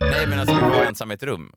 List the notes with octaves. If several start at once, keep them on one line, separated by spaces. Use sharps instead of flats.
D2 B4 C#5 D5 D#6 A6
A5 F6 F#6 G#6
G2
D#3 C#4 D#4 A#5 D#6 A6
B2 D#4 F#4
F#4 G#4 C#5 C#6